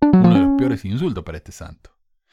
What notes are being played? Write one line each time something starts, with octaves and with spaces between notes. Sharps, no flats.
D4
F#3
F3
C#4